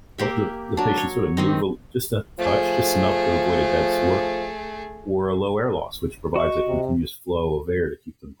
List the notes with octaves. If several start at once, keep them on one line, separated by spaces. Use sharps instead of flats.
A#3 G4 E5
F#3 D4
C#5
D#3 C4 D#4
F3 A3 G#4
F#4 D#5 C#6
C3